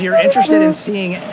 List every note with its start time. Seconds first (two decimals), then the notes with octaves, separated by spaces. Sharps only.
0.12 E5
0.23 C#5
0.35 G5
0.47 D#4